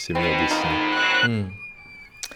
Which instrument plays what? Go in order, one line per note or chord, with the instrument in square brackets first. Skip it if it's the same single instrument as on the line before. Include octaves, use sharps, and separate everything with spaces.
[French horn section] B2 [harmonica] D#3 B5 [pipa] C4
[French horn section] F2 G#2 [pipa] A#3 D#4 F4
[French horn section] F#3 C4 [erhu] F#6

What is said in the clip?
s'est mis à dessiner. Hmm.